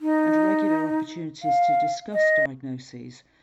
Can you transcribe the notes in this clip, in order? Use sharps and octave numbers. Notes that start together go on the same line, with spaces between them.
D#4
F5
D#5